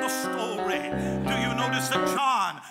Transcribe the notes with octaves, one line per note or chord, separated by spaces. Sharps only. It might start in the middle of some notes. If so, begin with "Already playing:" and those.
Already playing: C4 D#4 G4
F#3
F#3 F#4
G4
D4 F#4
C2
C3
C4
F#3 D#4
D4